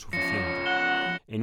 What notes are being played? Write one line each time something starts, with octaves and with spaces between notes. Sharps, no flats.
F3 C#4 A#6 C#7
F#5 E7 G7